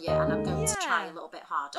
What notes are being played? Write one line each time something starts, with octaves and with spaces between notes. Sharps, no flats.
D#2 D#5
D3 G#3 D#4
D#2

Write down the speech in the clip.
you. And I'm going to try a little bit harder.